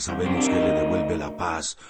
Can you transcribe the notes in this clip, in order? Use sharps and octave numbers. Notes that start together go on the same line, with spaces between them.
C2
C3 C4
D4
D#3 D#4
D2
D2